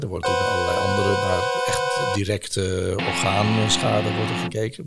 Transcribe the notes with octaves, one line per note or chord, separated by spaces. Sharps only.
B4 C5 F#5
F2 C#4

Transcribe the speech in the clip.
Er wordt ook naar allerlei andere, naar echt directe orgaanschade wordt er gekeken.